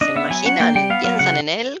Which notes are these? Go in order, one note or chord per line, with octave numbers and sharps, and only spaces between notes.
D4 D#5
B3 E5
F#3 G#5
C#4 F#5
A#3 G5
G3 G5
B3 F5
F#3 F5
C#3 F#5